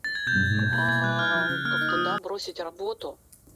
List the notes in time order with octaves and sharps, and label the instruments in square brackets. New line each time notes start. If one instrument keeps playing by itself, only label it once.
[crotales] A6
G#6
[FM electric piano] B2 [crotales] G6
[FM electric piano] G3
B2
[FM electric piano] A#3 [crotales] G#6
[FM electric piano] B2 [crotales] G#6
[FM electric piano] G3 [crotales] F#6
[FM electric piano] D#4 [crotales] F6
[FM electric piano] F3
C#3
[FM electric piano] A#3 [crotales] F6
[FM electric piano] D#4
[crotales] D#6
[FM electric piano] F3